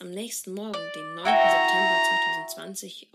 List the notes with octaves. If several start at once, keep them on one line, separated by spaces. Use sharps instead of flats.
D5
E4 F#4 G5 A#5